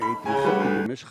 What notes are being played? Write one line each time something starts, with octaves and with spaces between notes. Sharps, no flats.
B5
C#3 G#5
G3 B4 F#5
D2